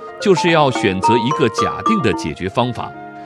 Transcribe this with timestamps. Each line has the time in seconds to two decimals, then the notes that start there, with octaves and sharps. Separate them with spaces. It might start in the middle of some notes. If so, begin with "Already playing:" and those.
Already playing: A4
0.20 C5
0.37 A5
0.48 E4 G5
0.75 E4 G5
1.03 A4 A#5
1.31 A#4 C6
1.58 A#4 D6
1.86 E4 D6
2.13 E4